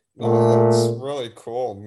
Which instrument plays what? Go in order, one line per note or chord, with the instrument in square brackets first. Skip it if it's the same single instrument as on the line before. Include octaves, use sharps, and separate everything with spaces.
[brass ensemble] A#2 A3